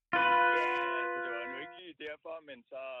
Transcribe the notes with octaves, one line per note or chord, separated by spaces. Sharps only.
F4 B4